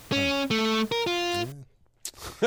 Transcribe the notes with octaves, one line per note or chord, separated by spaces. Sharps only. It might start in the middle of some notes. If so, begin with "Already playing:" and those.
C#4
A3
A#4
F4